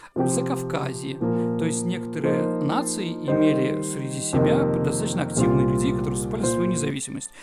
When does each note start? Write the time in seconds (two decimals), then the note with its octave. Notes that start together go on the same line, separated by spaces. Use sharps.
0.16 C3 F3 C4 G4
1.21 A#2 F3 A#3
2.24 F3 A#3 D#4 C5
3.28 D#3 G3 D#4 C5
4.33 F2 C3 D#3 A#3
5.37 C2 A#2 G3 C4 F4
6.40 A#2 A#3 F4 C5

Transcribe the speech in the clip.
Закавказье. То есть некоторые нации имели среди себя достаточно активных людей, которые выступали за свою независимость.